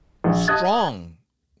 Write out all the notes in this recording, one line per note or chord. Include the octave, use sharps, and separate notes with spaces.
A#1
D#5 A5 D#6 F#6 G#6 A6